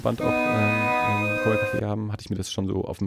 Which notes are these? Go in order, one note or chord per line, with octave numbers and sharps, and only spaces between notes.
B3 D#4 D#6
C5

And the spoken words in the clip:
Band auch ähm, im Comic Café haben, hatte ich mir das schon so auf dem